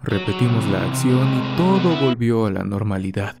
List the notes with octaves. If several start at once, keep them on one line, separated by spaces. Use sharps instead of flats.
F#3
F#3
C3
E3
C3
C3
G#3
C3
G#3
C3
B3
E4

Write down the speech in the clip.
Repetimos la acción y todo volvió a la normalidad.